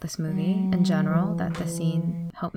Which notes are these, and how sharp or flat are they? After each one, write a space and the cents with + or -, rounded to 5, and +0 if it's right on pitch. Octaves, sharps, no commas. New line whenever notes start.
F#3 +30
E3 +35
E3 +40